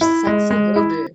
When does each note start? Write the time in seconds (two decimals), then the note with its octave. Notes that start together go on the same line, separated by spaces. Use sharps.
0.01 E4
0.27 G#3
0.51 G#3
0.76 E4